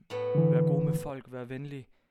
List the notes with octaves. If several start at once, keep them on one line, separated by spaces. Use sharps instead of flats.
A2 B3
D3 E3